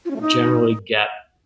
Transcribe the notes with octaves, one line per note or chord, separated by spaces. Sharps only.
F4
C#4
A3
D#4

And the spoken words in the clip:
generally get